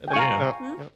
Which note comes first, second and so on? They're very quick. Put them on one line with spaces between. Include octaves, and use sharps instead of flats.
G5 G#5 C#6 F5 A#5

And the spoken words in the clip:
Ja, ja. ja, Hm? ja,